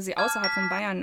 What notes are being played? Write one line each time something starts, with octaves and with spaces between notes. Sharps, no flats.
A5 D6 F6 G#6
B6